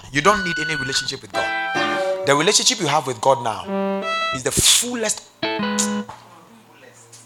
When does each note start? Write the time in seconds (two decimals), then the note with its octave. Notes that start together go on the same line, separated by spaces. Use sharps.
0.24 F#6
1.34 A3 E4 G5
1.75 G#2 D4 F4
1.93 F#3
3.65 G3
4.05 E5
5.43 E4 A4
5.59 G#3 B4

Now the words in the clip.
You don't need any relationship with God. The relationship you have with God now is the fullest.